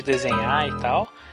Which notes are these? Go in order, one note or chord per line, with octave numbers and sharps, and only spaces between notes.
C#5
E1 B5 D#6 E6 G6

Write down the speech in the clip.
desenhar e tal,